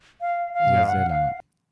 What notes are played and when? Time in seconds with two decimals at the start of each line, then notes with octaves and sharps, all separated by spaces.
0.21 F5
0.53 F5
0.87 F#5
1.10 F5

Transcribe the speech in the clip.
Das war Ja. sehr lange.